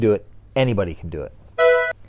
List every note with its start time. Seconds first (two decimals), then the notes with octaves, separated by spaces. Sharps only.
1.58 B4 E5